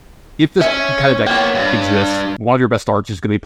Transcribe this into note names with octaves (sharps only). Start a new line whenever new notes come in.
C#4 E5
A#3 B3 C#5 G5
G2